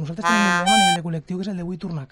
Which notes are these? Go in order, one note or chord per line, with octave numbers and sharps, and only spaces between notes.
F3
G5